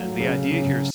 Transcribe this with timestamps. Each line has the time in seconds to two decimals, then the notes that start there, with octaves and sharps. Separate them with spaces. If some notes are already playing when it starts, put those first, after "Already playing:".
Already playing: F#3 A3 F5
0.20 C#3
0.52 C#3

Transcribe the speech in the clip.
And the idea here is